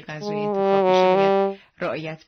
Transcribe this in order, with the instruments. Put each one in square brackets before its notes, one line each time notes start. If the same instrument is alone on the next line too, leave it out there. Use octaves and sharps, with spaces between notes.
[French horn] G#3
G3
F#3
G3